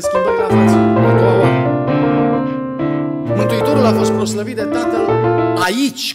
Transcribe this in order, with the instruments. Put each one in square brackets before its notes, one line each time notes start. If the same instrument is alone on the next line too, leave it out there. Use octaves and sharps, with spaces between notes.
[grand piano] D5
C5
A#4
A4
[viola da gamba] A2 [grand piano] G4
[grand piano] F4
E4
[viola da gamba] A#2 [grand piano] C5
[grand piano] A#4
A4
A#4
G4
[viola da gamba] C3 [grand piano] F4
[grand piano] D4
[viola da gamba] D3 [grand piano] C4
[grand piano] A#3
A#3
C4
[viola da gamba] D3 [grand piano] E4
[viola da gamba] A#2 [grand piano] D5
[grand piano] C5
A#4
A4
[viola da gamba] A2 [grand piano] G4
[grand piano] A4
G4
A4
D4
E4
F4
G4
[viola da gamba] A#2 [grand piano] A4
[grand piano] F4
E4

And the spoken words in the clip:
schimbării la față, a doua oară. Mântuitorul a fost proslăvit de Tatăl aici,